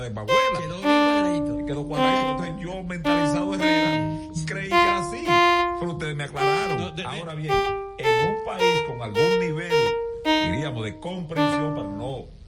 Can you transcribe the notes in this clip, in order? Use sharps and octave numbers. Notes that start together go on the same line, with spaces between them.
C5
D4
C4
D4
D#4
F4
F4
G4
G4
A4
A#4
A#4
A#4
D#4
D4